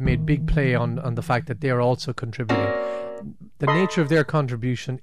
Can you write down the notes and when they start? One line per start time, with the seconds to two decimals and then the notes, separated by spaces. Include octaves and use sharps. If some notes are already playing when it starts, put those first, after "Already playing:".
0.05 D#3 E3
2.49 A#3 C4 C#4 F#4 A#4 D5
3.67 A4 D#5 B5 C6